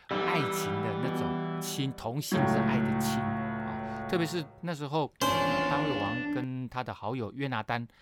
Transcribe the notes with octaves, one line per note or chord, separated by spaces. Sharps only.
B1 E3 G3
B2
C#2 A2 F#3
G#1 E2 C#4 D4 F4 C5